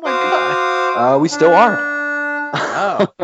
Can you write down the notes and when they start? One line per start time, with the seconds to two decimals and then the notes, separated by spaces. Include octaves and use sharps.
0.05 F#4 C5 F5 D6 D#6
1.31 D4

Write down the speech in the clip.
my god. uh, we still are. Oh.